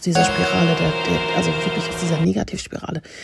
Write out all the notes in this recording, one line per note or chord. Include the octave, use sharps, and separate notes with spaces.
E3 F#3 A#4 C5 C#5 F#5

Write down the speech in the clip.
dieser Spirale, der, der, also wirklich aus dieser Negativspirale,